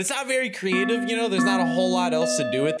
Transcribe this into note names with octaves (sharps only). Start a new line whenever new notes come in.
B3
B3
D#5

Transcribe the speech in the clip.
it's not very creative, you know. There's not a whole lot else to do with